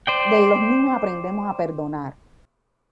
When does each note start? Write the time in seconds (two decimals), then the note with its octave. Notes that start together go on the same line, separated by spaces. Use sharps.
0.07 C5 D5 G5